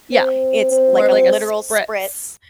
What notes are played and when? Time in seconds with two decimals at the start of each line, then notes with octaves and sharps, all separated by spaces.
0.12 C4
0.71 C4
1.01 C4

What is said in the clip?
Yeah. It's like a like a literal spritz. spritz.